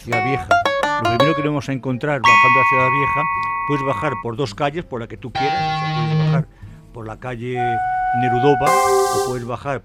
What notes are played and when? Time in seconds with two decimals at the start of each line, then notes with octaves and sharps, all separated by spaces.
0.12 F#4
0.51 F5
0.65 C#5
0.83 D4
1.05 F4
1.20 C#5
2.24 A#5 C#6 B6 C#7 D#7
5.36 D#3 G5
7.56 F#5
8.66 G4 C5